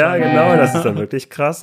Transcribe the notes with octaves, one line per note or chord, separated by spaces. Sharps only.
B3 D#5 G5